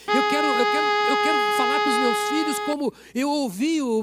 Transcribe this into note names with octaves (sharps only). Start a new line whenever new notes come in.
G#4